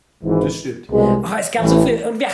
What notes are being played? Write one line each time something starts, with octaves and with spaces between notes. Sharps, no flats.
G#1 G#2 E3
C2 B2 G#3
A1 A2 E3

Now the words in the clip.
Das stimmt. Aber es gab so viel. Und wir